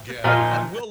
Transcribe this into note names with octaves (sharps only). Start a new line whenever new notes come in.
A#2 F3 C4 D#4 F4